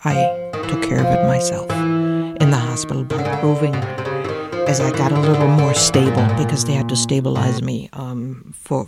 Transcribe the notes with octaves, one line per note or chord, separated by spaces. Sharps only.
F3
D#3
E3
F3
E3
D#3
D#3
D3
C#3
D3
B2
C3
C3
C#3
E3
D#3
F3
E3
D#3
E3
D3
D#3
D3
C#3
D3
E3
B2
A#2
A2
A#2
A2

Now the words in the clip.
I took care of it myself in the hospital by proving as I got a little more stable because they had to stabilize me um, for,